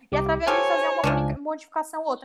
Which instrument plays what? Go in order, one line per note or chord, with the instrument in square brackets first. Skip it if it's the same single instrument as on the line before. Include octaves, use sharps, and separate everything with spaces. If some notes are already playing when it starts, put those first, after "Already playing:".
[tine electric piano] C2 G4 D6
[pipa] F4 G4 A4 [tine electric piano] C5 [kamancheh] C#5 [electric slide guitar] G#5
[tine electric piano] C#2 [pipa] F3 C#4 D4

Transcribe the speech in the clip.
E através de fazer uma modificação ou outra.